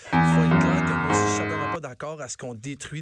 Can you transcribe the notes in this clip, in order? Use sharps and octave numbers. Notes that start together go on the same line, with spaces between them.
E2
E2
F#2
G#2